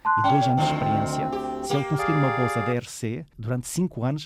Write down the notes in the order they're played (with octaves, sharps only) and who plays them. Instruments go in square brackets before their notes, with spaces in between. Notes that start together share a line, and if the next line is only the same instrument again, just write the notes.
[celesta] A5 C6 F#6
[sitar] A2 C#4 [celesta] G5
[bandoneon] D2 C4 [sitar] D3 D#3 F3
[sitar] G4
A#3 G4
[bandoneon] G#4 D5 F5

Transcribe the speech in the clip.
e dois anos de experiência, se ele conseguir uma bolsa da ERC, durante cinco anos